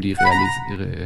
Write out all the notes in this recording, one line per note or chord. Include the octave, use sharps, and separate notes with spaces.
F#5
B5
A#5
B5
A#5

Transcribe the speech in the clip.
die realis